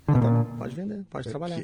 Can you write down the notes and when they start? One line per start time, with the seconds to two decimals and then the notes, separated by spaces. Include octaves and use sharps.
0.08 D3
0.15 B2
0.22 A#2